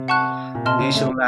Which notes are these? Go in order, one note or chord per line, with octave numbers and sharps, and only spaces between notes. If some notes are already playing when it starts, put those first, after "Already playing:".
Already playing: C3
F#5 A5 C#6 F#6
A#2
C3 D#5 A5 C6 F6
C#3
A3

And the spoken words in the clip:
evet. National